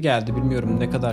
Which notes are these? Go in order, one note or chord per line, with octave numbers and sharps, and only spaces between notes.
B1 B2 G#3 C#4
G#1 F#2 F3 B3